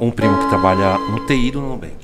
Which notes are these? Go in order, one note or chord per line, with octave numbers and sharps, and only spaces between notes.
C#4 E4 A4 B4 C6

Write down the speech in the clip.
um, primo que trabalha no TI do Nubank.